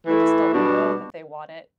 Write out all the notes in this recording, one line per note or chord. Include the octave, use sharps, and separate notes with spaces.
E3 A3 E4
B2 G3 D4